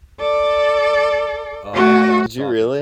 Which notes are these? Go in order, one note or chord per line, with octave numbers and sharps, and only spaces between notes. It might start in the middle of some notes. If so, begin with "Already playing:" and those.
A4 D5
A3 F#4